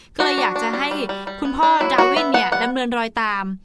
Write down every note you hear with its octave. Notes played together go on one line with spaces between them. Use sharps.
D4 F#4
D4
D4
G3
G3
G3
G3
B3
D4
F#3 E4
F#3 F#4
B3 E5
B3 F#5
G3 F#5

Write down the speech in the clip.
ก็เลยอยากจะให้คุณพ่อดาวินเนี่ยดำเนินรอยตาม